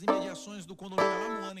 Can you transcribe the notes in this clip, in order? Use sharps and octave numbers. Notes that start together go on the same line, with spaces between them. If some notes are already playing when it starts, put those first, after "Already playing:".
C4 D#4 D5
E4 G4 A4 D5